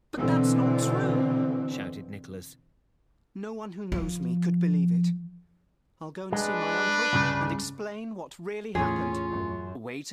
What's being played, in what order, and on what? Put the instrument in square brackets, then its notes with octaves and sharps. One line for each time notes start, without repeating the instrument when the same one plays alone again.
[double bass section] B2 D3 E3 C4
[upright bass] F3
[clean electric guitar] G#3 [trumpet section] D4 B4
[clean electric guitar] C#2 G2 C#3
[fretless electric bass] E2 A2 [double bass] C#4 [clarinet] F4 [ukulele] G#4
[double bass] F#2